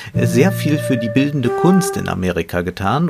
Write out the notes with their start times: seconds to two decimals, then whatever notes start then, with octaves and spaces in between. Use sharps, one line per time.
0.15 A#2 F3 D5
1.44 G4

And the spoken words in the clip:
sehr viel für die Bildung bildende Kunst in Amerika getan.